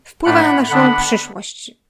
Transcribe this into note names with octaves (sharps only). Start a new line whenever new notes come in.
A2 A3 D4 F#5 B5
D3 B3 D4 F#5 B5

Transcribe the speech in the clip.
wpływa na naszą przyszłość.